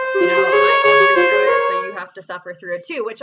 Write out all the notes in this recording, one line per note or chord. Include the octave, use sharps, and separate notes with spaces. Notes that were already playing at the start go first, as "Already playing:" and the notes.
Already playing: C5
G4
F4
G4
G#4 C#5
A#4
G#4 C#5
G4
F4 C5
G#4
A#4 C#5